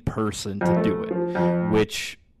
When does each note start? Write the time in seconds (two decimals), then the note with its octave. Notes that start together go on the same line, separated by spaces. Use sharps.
0.61 F2
0.76 A3
1.11 F3
1.35 F2